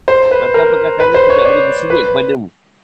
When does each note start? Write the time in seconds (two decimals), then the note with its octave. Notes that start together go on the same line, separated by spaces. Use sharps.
0.08 C5
0.31 B4
0.54 A#4
1.00 B4
1.14 C5
1.30 C#5
1.44 D5
1.90 B4